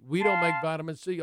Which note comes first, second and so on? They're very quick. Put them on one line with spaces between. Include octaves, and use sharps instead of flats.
A5 C6 F5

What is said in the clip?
We don't make vitamin C.